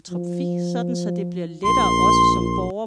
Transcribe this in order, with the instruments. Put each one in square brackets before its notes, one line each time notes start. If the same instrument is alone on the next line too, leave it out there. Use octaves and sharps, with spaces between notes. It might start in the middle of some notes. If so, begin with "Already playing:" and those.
[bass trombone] F3
[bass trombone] A#1 [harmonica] C6